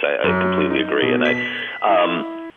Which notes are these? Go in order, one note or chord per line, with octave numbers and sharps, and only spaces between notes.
F#2
D#4
B2
B6
E4